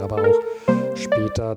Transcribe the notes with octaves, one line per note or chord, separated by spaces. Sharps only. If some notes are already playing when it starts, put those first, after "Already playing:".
Already playing: A3 A4
A4
A#4
C3 G3 A#3 C5
D5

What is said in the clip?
aber auch später